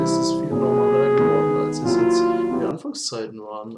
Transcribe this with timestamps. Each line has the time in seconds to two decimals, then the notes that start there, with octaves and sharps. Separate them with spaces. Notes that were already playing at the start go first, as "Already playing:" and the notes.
Already playing: C3 E3 G3 E4
0.50 A#2 F#3 B3 G#4
1.17 D#3 G#3 B3
1.84 A#2 F#3 B3 E4 F4 G4
2.50 F#3 B3 E4 G4